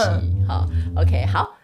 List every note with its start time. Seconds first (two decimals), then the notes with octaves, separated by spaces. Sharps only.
0.03 G2
0.15 F2
0.32 G2
0.50 F2
0.68 E2
0.85 F2
1.02 F2
1.20 G2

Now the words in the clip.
嗯、好，OK，好。